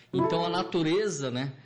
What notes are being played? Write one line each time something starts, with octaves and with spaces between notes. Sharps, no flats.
F#3
E4
A4